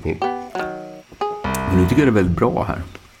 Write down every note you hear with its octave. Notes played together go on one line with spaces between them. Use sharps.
B3 G4
D#3 F#3
G#4
C2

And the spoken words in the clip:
till. Men nu tycker jag det är väldigt bra här.